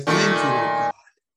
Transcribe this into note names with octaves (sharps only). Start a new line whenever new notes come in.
A#2 D#3 A3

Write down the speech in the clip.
thank you, O oh God,